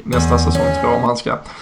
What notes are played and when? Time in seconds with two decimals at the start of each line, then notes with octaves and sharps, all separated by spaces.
0.12 E2
0.55 C#4